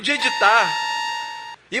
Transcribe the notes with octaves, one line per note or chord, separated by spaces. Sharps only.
A5 A#5